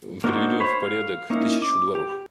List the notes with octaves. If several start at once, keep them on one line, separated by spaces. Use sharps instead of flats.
A#3 D4 D#4 F#4 C5
C5 C#5 B5
F5
A#3 C#4 D#4 E4
D6
G4